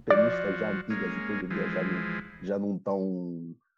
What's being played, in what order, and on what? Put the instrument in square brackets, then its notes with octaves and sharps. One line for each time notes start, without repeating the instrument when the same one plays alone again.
[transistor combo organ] F3 F#4 [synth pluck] D5
[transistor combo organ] G#3 A#3 C#4
E3 F3 G#3